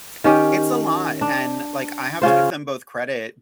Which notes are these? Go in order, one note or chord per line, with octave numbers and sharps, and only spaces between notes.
D#3 C#4 G4
D4
C#3 C#4 F4 C5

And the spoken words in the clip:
It's a lot. And like, I have to give them both credit.